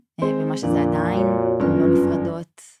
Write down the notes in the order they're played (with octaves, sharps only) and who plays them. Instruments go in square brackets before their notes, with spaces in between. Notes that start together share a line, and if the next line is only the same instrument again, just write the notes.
[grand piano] G#3 C4 C5
[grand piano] F2 F3 [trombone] A#2 [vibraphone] D4
[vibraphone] F#4 C#5
[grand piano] G1 F#2 [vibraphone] C#4 F4 B4